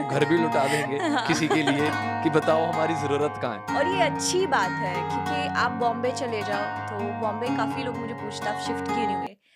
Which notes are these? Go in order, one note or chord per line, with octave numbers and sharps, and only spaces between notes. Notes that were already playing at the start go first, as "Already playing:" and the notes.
Already playing: A#3 G#4
A#2
A#4
A#3
G#4
A#3
A#2
A#3
A#2
A#3
G#2 F#4
D#4
F#4
A#3
G#2
F#4
A#3
G#2 G#4
G#2
G#2
G#2
F#2 A#4
D#3
D#3
F#2
D#3 A#4
F#2
G#4
F#2
F#4
F#3
G#2
G#2
A#3
G#2
F#4
G#2 D#4
G#2
A#3
G#2
C#3 C#4
F#2
G#3
F#2
G#3 F#4
F#2
G#3 G#4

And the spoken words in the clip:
घर भी लुटा देंगे हाँ। किसी के लिए कि बताओ हमारी ज़रूरत कहाँ है। और ये अच्छी बात है क्योंकि आप बॉम्बे चले जाओ तो बॉम्बे काफ़ी लोग मुझे पूछते आप शिफ्ट क्यों नहीं हुए?